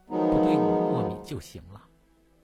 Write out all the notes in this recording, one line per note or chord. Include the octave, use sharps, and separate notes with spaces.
D#3 F3 F#3 G#3 B3 D#4